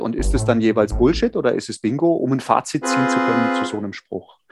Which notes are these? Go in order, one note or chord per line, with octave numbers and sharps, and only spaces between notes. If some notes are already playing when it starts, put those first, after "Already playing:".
G1
A2
A1
C4 F4 G#4 B4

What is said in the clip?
Und ist es dann jeweils Bullshit oder ist es Bingo, um ein Fazit ziehen zu können zu so einem Spruch?